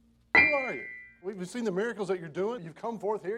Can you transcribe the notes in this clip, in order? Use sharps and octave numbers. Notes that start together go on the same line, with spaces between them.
B6 C7 D7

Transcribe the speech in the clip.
Who are you? We've seen the miracles that you're doing. You've come forth here.